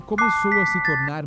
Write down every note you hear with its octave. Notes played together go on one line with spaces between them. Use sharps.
A5 D6 F#6 C7
B6
A6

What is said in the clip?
começou a se tornar